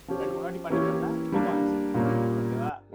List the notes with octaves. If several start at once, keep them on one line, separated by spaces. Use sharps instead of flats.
F3 C#4 G4
E3 A#3 C#4 E4 G4
G3 A#3 D4
A#2 G3 A#3 C#4